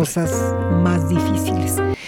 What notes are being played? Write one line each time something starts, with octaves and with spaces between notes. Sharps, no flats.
F#2 C4
A#3
C4
F#2 C4
D4
C4
C4 D#4
F#2 F#4
G4